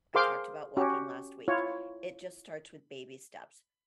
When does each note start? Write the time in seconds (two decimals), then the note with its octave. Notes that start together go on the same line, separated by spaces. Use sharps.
0.15 G#4 A#4 C5 F5 C6 D6
0.77 C#4 F#4 G4
1.48 E4 F4 C#5